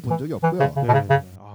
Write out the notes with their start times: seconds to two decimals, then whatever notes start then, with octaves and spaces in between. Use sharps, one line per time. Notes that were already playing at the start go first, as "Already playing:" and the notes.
0.10 E3
0.43 E3
0.60 C#3
0.77 C#3
0.88 B2
0.93 C#3
1.10 C#3